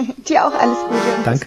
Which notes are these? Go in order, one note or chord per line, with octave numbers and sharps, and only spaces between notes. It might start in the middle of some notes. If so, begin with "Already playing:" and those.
F4 G#4 D5
E3 G3 A3 A4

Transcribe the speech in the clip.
Dir auch alles Gute und Danke.